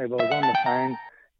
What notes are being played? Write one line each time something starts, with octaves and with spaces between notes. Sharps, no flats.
E5
F#5
A5
G5
A#5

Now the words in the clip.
If I was on the phone